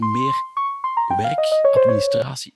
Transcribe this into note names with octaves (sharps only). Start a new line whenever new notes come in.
C6
C#6
C6
A#5
G5
F5
D#5
D#5
C#5
C5
C#5